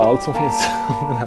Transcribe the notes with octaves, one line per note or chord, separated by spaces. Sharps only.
G3 G4
A#3 A5 D6